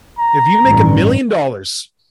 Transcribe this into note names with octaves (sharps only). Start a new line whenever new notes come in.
A#5
A1 G2